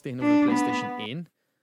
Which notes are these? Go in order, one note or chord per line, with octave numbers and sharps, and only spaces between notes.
D4
B3